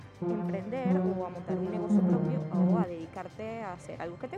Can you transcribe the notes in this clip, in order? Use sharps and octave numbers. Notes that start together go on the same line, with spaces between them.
F3
F#3
F#3
F3
G#3
F#3
F3
D#3
F#3
F3